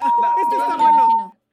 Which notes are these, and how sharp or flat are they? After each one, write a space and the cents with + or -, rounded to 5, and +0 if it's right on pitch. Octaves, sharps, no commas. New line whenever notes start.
A#5 +25
A#5 -45